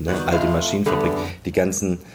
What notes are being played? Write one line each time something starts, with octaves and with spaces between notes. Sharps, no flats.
D#3 G3 B3 F#4
F2 A2 G#3 E4 F4
D3 E3 G3 B3 G#4 A4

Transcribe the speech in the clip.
Ne? Alte Maschinenfabrik, die ganzen